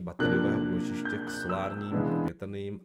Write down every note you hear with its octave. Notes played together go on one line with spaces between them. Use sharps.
C3 F3 A#3 D4 F#6
G6
F#6
E6
C#3 E3 G#3 B3 D4